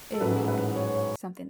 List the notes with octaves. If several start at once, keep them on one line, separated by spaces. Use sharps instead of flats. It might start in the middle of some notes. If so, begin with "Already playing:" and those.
A4
A1 G#2 F#3 B4
B4
C#5